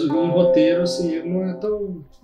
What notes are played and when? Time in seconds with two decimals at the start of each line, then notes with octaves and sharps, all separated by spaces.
0.10 C3 D4